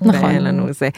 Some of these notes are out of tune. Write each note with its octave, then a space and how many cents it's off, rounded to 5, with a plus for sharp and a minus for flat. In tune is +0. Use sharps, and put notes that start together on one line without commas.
F#3 +5